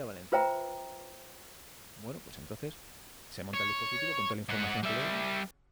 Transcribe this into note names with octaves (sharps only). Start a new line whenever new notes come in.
F4 B4 C5 E5 G5 A#5
C#5
G#2 F#5
G3 E5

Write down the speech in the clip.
a Valencia. Bueno, pues entonces se monta el dispositivo con toda la información que le da